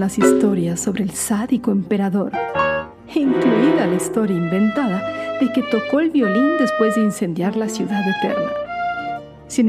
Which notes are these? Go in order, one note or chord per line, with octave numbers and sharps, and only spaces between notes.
C4 F#4 G#4 C#5
A#4 F5 G5
D#2 C#5 C#6
E3 F3 D#4 F#4 G4
E5
D5
D#5
A3
G#5
D5
F5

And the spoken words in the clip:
las historias sobre el sádico emperador, incluida la historia inventada de que tocó el violín después de incendiar la ciudad eterna. Sin